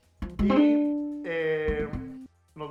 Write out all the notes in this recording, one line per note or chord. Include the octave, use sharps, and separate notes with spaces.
F3
G#3
C4
D4
A3
A3
C4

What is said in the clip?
Y eh, nos